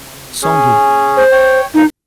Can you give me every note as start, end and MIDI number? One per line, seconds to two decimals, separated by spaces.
0.43 1.23 61
0.43 1.23 68
1.17 1.60 72
1.32 1.65 73
1.32 1.65 79
1.74 1.83 43
1.74 1.83 46
1.74 1.85 63